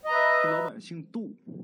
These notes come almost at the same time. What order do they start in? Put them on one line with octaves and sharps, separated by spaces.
D#5 A#5 B4 E5